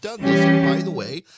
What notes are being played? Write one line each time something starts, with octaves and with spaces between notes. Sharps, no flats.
E3 G3 C#4 G4